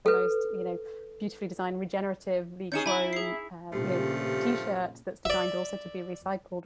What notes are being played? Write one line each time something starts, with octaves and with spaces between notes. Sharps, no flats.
A4 B4
C#4 D#4 G#4 G6 C#7 E7
E4 G#5 B5
G#4 C7
G2 A#2 C#3 F3 A3 G4
D5 E5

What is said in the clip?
the most you know beautifully designed regeneratively grown um, you know t-shirt that's designed also to be recycled